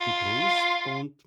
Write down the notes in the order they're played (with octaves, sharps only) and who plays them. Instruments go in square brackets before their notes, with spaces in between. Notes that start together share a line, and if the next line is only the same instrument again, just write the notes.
[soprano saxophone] F4